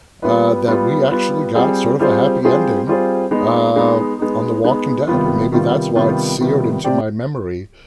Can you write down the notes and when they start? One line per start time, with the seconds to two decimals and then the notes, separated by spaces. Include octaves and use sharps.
0.22 G3 B3 F4 B4
0.67 G3 B3 F4 B4
1.11 G3 B3 F4 B4
1.55 G3 C4 F4 G#4 C5
1.99 G3 C4 F4 G#4 C5
2.43 G3 C4 F4 G#4 C5
2.87 G3 C4 F4 G#4 C5
3.31 G#3 B3 D#4
3.76 G#3 B3 D#4
4.19 G#3 B3 D#4
4.64 G#3 B3 D#4
5.07 C3 D#3 G3 B3 F4
5.52 C3 D#3 G3 B3 F4
5.96 C3 D#3 G3 B3 F4
6.40 C3 D#3 G3 B3 F4
6.84 C3 C4 G4 D5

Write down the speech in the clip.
uh, that we actually got sort of a happy ending uh, on The Walking Dead. And maybe that's why it's seared into my memory